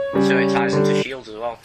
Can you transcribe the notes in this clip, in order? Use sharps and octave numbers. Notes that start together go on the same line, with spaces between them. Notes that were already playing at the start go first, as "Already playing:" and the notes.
Already playing: C#5
C#3 G3
D3 G3